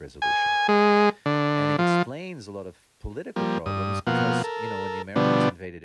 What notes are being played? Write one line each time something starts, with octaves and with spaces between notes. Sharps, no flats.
G#5
G#3
D3
F3
F3 G3 A#3
G2 D#6
B2 F3 A#3 F5 F#5
A4 A#4
B2 D3 F3 G3 B3 D4